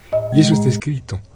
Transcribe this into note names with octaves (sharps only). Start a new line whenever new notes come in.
A2 D#5
G#3
A2